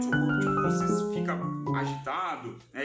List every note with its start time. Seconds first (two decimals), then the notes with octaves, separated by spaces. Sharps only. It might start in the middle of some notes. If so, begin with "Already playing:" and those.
Already playing: B3
0.12 D3 F#6
0.29 F6
0.38 G3
0.47 E6
0.57 D#6
0.64 F3 E6
0.80 E6
0.89 G#3
1.16 F3
1.41 D3 C#6
1.66 C#3 B5
1.76 A#5
1.87 A5